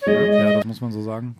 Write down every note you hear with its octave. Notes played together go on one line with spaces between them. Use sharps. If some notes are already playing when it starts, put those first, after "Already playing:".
C#5
G#3 D#5
D#5
D#5